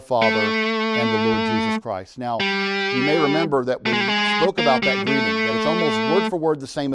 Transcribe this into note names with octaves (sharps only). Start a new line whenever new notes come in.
A3
G3
A3
G#3
G3
G#3
A#3
G3
A3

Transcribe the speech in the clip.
Father and the Lord Jesus Christ. Now, you may remember that we spoke about that greeting, that it's almost word for word the same